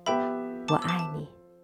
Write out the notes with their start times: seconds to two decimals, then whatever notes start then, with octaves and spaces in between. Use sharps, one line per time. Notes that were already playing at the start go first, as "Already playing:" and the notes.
0.06 B3 G4 E5 G5 B5
0.68 A5 D6
0.82 E6
0.88 A5 D6
0.99 A5